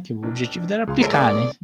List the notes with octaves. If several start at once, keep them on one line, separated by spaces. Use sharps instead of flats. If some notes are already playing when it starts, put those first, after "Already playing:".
F1 E3 D4
C#2 G#4 F5 C6
G#3 A#3 A4 A#4 C#5 D5
A1 A#3 D5 D#6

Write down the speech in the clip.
Que o objetivo dele era aplicar, né?